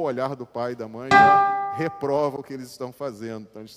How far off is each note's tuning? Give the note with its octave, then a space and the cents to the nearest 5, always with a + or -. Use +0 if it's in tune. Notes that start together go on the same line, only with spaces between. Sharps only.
G4 +25